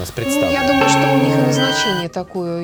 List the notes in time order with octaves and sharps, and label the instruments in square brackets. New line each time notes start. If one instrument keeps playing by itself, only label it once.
[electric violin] C#5
[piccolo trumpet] G5
[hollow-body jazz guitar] C#3 A4 A5
[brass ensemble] D#3
[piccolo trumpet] B5 [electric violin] F#6 G6